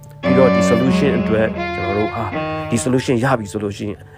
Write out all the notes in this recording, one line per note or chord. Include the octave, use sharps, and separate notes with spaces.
F#2 D5
F#3 G#3
F4
D#3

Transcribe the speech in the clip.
ပြီးတော့ဒီ solution အတွက်ကျွန်တော်တို့ဟာ ဒီ solution ရပြီဆိုလို့ရှိရင်